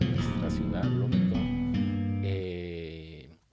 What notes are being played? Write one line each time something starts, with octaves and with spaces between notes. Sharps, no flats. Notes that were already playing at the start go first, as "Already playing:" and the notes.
B2 D3 F3
D1 D#2 F3
B2
F#2 E3 F#3
D#1 B3
G2 A#3